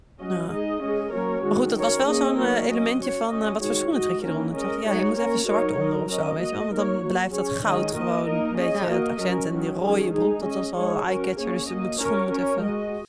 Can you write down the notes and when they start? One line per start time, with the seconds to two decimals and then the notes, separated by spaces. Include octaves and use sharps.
0.19 F#3 C#4 F#4 D#5
0.51 G#3 D#4 G#4 D#5
0.81 G#3 C#4 G#4 D#5
1.12 F#3 A#3 C#4 A#4 C#5
1.44 D#3 G#3 F#4
1.74 F#3 C#4 A#4 C#5
2.05 A#3 C#4 G#4 D#5
2.36 F#3 A#3 D#4 A#4 C#5
2.68 F#3 C#4 F#4 D#5
2.98 C#4 F#4 C#5
3.29 C#4 F#4 D#5
3.60 D#3 G#3 F#4 C#5
3.91 G#3 F#4 D#5
4.23 D#3 A#3 C#4 A#4
4.54 G#3 C#4 A#4 D#5
4.85 G#3 D#4 F#4 C#5
5.16 A#3 C#4 A#4 C#5
5.47 F#3 D#4 A#4 C#5
5.78 F#3 D#4 A#4
6.09 C#4 A#4 D#5
6.40 A#3 F#4 D#5
6.71 A#3 D#4 A#4 C#5
7.02 F#3 A#3 F#4
7.33 C#4 G#4 C#5
7.63 D#3 G#3 C#4 G#4 D#5
7.95 A#3 F#4 A#4 D#5
8.26 A#3 D#4 A#4 D#5
8.57 C#4 G#4 D#5
8.88 A#3 F#4 A#4 D#5
9.19 F#3 C#4 A#4
9.50 D#3 F#3 C#4 F#4
9.81 D#3 F#3 C#4 G#4
10.12 G#3 D#4 G#4
10.43 C#4 G#4 D#5
10.74 G#3 D#4 G#4 C#5
11.05 F#3 C#4 F#4 A#4
11.36 A#3 C#4 G#4 C#5
11.67 A#3 F#4 D#5
11.98 C#4 F#4 A#4 C#5
12.29 C#4 A#4 C#5
12.60 G#3 F#4 D#5